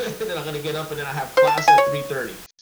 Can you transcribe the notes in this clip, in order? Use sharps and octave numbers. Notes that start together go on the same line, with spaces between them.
C5
A5
E5
G#5
C#5